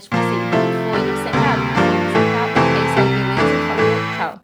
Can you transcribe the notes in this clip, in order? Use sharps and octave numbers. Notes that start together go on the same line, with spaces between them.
A#2 F3 A#3
C3 F3 A3 E4
E2 D3 G3
D2 C3 G3 A#3
G2 F3 A#3 D4
A2 E3 A3
F2 C3 E3 A3 C4
C2 C3 G3
F2 E3 A3 D4
A2 E3 A3